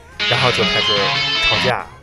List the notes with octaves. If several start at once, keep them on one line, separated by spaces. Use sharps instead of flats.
G#3
F#2
G#4
C6
C#3
A4
E4
F2